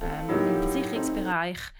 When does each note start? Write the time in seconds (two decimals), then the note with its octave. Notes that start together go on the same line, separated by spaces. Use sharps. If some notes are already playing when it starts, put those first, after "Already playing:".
Already playing: A3 C4 F4 A4
0.28 A2 F#3 A#3 D#4 G4
0.96 A3 C4 D#4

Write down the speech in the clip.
ähm, im Versicherungsbereich.